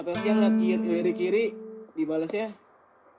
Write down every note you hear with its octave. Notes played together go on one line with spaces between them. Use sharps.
G3 A3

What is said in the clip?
apel siang lihat kiri lirik kiri dibalasnya.